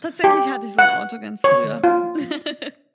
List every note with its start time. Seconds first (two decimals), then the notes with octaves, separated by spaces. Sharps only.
0.24 G4
0.79 F#5
1.44 C#5
1.84 F4